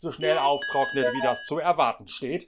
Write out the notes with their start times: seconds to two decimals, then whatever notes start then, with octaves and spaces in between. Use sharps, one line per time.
0.21 F#4 F#7
0.41 F#7
0.62 G#6
0.82 G#6
1.01 B4 D#5 G#6
1.15 A#5
1.21 E5 G#5 G#6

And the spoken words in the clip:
so schnell auftrocknet, wie das zu erwarten erwarten steht.